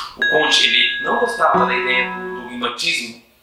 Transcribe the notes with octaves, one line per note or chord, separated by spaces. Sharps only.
G#6
F#3 B5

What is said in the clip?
O Conte ele não gostava da ideia do dogmatismo